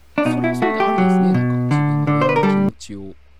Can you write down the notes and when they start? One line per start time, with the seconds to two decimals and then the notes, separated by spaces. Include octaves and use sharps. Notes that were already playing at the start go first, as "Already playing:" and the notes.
0.18 D4
0.25 B2 D#4
0.44 E4
0.62 A3 F#4
0.80 G4
0.98 F#3
1.34 B2
1.71 D3
2.07 D3
2.22 C5
2.29 B4
2.36 A#4
2.43 G3 A4